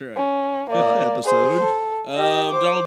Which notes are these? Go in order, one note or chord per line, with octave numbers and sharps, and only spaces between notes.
C#4
A#3 D5
G#4 C5
A4
G4 D#5
C5 D6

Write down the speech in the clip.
right. uh, episode. Um, Donald